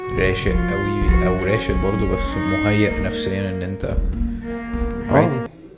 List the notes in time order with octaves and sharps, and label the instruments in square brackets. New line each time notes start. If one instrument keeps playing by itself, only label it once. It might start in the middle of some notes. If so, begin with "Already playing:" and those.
Already playing: [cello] F#4
[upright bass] B2
C#3
[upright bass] F3 [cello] F4
[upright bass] D#3
[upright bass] F3 [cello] F#4
[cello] C#4
[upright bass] F#3
G#3
A#3
G#3
[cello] D#4
[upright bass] F#3
[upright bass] G#3 [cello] A#3
[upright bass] G#3
A#3
G#3
A#3
[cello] A#3
[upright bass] B3
[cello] A#3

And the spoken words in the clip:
راشق قوي أو راشق برضو بس مهيأ نفسيا إن أنت عادي.